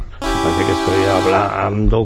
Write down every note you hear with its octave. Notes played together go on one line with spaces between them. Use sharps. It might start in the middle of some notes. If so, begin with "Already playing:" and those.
C#4 E4 G4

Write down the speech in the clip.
si parece que estoy hablando